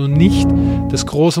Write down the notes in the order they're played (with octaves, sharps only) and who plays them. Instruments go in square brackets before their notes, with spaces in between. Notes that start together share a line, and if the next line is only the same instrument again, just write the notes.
[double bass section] A#1 E2 C#4